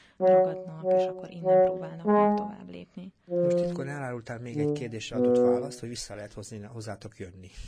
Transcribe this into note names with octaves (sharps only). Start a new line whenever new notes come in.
F#3
F#3
F#3
G#3
F3
D3
B2